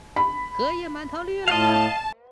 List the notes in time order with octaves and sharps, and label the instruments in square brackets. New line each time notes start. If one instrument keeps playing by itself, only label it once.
[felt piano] B5
[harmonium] A2 [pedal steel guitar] D#5 F5 [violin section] A5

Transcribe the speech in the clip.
：“荷叶满堂绿了！”